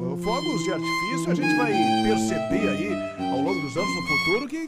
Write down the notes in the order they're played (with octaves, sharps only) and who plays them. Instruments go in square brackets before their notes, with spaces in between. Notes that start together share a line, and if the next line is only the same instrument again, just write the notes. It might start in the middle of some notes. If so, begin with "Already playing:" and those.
Already playing: [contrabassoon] F3
[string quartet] C6
[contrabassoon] D#3
E3
[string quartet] C6
[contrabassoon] E3
F3
D3
[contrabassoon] D#3 [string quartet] G#5
[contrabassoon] D3
[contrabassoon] A2 [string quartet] G5
[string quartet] E5
[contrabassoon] F#2
[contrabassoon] G2 [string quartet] D#5
[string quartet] E5
[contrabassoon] F#2 [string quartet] G5
[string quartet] C#6
[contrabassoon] F2 [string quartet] C6
[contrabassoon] F#2
F2
[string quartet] C#6